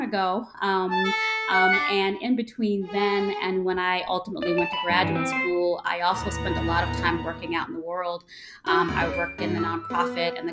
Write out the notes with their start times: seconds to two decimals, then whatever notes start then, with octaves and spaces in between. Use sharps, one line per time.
0.90 A5
1.04 A4
1.52 F#5
1.72 D4
2.86 G#4
4.42 D5
4.58 A5
4.73 B5
4.90 G2
5.03 E3
5.15 C4
5.32 C5
6.09 D#2 A2 B3 A#5
8.66 F#4
8.88 D2
9.00 C#4
9.14 D7
9.38 G#2
9.58 E6
9.90 B3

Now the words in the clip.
ago. And in between then and when I ultimately went to graduate school, I also spent a lot of time working out in the world. I worked in the nonprofit and the